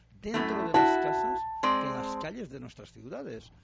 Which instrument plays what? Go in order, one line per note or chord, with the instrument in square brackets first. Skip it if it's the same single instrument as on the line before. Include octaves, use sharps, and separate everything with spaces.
[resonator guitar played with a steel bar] F#2 A2 A3
[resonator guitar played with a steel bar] E4 F#4 [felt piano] A5
[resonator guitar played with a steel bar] G#3 C4 D5